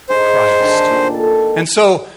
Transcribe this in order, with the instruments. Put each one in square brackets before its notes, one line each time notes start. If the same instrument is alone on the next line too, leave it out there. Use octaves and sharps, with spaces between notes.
[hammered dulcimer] D#4 G#4 [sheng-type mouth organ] C5
[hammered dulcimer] D#3 D4
A#2 D#3
A4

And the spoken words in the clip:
Christ. And so,